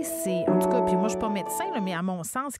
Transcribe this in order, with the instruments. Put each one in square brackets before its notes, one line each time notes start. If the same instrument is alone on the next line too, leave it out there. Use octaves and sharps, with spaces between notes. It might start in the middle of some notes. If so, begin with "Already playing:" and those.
Already playing: [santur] E4 B4
E5
B4
[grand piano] F#3 [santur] D4
[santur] A4
D5
D5
A4
D5
D5